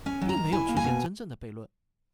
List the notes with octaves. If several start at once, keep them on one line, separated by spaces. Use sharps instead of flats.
C#4 G#5
F#3
A#5
D#3
E4 G#5
A#3
G#5
B2